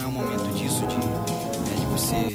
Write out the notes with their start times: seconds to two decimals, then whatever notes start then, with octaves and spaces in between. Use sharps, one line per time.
0.02 B2
0.19 G#3 C4
0.34 G2
0.50 D#3 G3
0.65 B2
0.82 G#3 B3 E4 G#4
0.97 A2
1.13 F3 G#3
1.29 F3
1.45 A3 C#4
1.60 D2
1.76 C3 E3 G#3 B3
1.92 F#2
2.08 C#3 F3 A#3